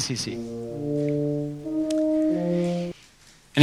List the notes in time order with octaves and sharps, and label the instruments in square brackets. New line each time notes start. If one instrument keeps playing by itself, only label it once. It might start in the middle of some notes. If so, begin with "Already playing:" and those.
[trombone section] A#2
D3
D#4
F3